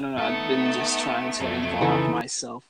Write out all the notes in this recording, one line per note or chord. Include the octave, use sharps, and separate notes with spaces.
A3 B3 D#4 A4
F2 F#3 A3 A4
C#3 E3 D#4 A4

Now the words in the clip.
don't know. I've been just trying to involve myself